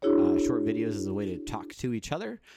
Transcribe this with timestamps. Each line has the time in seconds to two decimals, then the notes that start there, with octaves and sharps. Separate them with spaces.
0.02 D4 E4 F#4 G#4 C#5